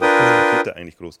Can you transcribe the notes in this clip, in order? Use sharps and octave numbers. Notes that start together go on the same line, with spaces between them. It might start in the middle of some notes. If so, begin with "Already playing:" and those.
D4 F4 A#4 B4 G5 D#6